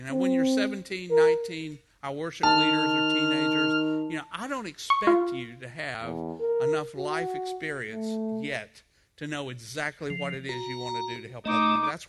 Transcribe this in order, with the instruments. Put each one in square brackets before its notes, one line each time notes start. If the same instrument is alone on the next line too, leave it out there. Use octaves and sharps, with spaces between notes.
[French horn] C4
A#4
[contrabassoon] D#3 [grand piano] A5 [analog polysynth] F6
[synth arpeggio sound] C#6
F4
[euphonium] E2
A#4
F#4
A3
[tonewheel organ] F3
F#4 A#5
[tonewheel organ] A3 D#5 [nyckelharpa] D#4 D6